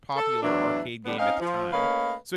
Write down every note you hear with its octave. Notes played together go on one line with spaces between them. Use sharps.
A4
E2 A2 E3 F#3 D4
D3 G3 B3
C4 C#4 D#4 F5
F3
A3 A#3 C#4 B4 D#5 F5